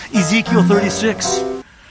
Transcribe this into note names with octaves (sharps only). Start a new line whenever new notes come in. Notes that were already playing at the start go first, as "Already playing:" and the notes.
A4 D#5 F5 G#5 B5
A#2 F3 A#3 C4
A1 F#2 G3 C#5 F5
C3 F4 F#4 B4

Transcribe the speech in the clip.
Ezekiel 36.